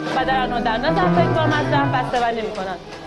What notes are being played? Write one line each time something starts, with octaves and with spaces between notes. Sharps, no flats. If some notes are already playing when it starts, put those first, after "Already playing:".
Already playing: D#3 G4
E4
G#3
B3
G4
E3 E4
F3 B4
B2
A#2 G4
B2 C4
C3 E4
C#3
C#3 B4